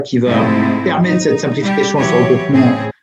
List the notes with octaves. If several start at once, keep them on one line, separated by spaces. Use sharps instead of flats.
G#2 C3 A3 C4 D#4 E4
D#4
G3 G4
E3 F#3 G4 C#5
A2 C#3 C4 G#4